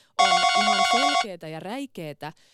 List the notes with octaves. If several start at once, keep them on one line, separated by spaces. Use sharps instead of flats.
F5 F#5 C#6